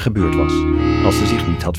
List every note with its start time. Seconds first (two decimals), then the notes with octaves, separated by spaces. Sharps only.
0.18 D#3 C#4 D#4 F4
0.74 A#2 F3 G#4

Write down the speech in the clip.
gebeurd was, als ze zich niet had